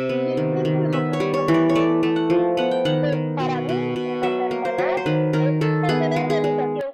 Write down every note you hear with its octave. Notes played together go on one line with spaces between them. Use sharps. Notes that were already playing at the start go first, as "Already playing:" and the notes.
Already playing: C3 E5
B3
D#3
D#3
B3 E5
C#5
G3
C#5
E3
D5
C#5
A3 D5
A3
F#5
F3
B3 F#5
G5
D#3 F#5
D#3
B2
B2
B2
F#3 E5
A#3
C5
F#3
C5
D#3 B4
D#3 A#4
D#3 A4
B3 G#4
G#3
G#4
G#3